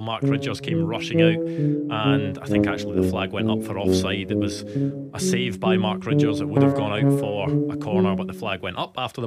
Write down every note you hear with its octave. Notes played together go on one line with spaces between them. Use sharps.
C#3
E3
E3
D3
C#3
G#2
F#2
A2
F#2
G#2
C#3
F#3
F#3
D3
C#3
C#3
D3
F#3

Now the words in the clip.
Mark Ridgers came rushing out, and I think actually the flag went up for offside. It was a save by Mark Ridgers. It would have gone out for a corner, but the flag went up after the